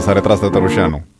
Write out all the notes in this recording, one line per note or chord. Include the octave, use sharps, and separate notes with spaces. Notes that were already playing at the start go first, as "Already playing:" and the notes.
Already playing: C#3 F3 A3 C4 C#5
D3 F3 A#3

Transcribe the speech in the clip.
s-a retras Tătărușeanu.